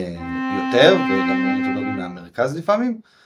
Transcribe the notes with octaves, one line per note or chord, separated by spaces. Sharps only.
C4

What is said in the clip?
יותר, וגם ראינו את אודוגי מהמרכז לפעמים.